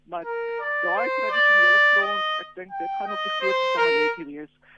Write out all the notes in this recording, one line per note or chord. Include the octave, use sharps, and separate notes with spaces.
A#4
D5
C5
D5
D#5
G5
D#5
C5
A#4